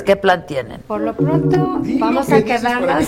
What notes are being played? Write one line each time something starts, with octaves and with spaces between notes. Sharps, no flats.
D#4 C#5
D3 D#3 C#4 D4 F#4 A#4
C4 D4 E4
D#3 F#3 B3 G4 A4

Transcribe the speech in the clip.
Por- ¿Qué plan tienen? Por lo pronto, vamos que a quedarnos.